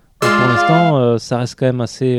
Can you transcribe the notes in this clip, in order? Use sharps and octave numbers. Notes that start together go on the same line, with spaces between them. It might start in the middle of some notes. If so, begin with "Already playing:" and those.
G#3 F4 D5 C6 E6
F5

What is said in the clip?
mais pour l'instant, euh, ça reste quand même assez.